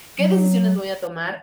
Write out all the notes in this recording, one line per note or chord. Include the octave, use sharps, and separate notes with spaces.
F#3